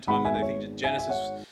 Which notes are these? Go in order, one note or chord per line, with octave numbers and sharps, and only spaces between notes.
G#1 G#2 G#3 B3 F#5 B5
E5 G#5
E5
C#5
E5 G#5
E5
C#5 F#5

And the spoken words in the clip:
time that they think Genesis